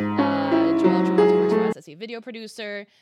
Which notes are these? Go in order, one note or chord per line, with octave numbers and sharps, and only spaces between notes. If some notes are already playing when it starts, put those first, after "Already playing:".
Already playing: G#2
C#4
E4
F#3
G#4
A3